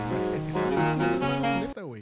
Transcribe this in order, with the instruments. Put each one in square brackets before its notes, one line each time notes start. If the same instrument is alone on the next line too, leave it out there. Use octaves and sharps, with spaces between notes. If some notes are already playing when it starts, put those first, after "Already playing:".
Already playing: [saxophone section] G#2
[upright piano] F#3
D#3
[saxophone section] G#2 [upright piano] F#3
[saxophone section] C#3
[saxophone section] A#2 [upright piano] D#3
[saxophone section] A#2 [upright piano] F#3
[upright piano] C#3 [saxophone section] C#4
[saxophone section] A#3 [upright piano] C#4